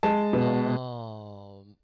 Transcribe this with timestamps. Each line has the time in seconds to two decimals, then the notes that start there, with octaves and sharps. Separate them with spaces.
0.03 G#3 A5
0.33 B2